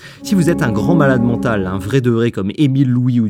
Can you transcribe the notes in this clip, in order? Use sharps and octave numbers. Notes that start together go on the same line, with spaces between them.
C#2 C#3 G3 C#4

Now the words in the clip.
Si vous êtes un grand malade mental, un vrai de vrai comme Émile Louis ou